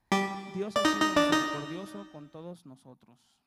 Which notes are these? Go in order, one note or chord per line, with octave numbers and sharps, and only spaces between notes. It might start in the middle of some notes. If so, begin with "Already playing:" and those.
G3 G4
D5
D#4 D#5
D#4 D#5
D4 D5
D#4 D#5